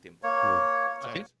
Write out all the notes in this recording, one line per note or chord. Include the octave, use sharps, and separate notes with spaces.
A#3 C#5